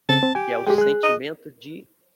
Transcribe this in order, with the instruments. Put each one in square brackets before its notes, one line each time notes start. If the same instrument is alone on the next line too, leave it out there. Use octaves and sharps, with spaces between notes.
[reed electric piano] C#3 C4 [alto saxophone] A5
[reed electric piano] C4
[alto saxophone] G4 [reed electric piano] G#5
[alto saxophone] G#3 [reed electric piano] G4 G#4 G5
[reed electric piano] G#4 F#6
[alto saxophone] D#5